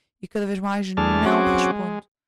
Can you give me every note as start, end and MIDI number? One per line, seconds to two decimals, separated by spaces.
0.97 1.25 40
0.97 1.25 57
0.97 1.25 62
0.97 1.25 68
0.97 1.25 81
0.97 1.25 89
1.26 1.71 54
1.26 1.71 60
1.26 1.71 61
1.26 1.71 66
1.26 1.71 68
1.26 1.71 86
1.71 1.99 56